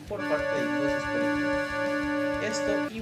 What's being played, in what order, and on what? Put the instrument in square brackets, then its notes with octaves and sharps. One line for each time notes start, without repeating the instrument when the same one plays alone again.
[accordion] D4 C#5 D5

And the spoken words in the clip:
por parte de Hipnosis Colectiva. Esto y